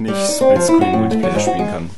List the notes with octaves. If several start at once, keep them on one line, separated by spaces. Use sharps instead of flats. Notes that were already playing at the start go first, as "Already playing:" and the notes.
G3
D#4
C4
F3
E4
F#4
A2
A3
F#3
G#2
F#4
G#3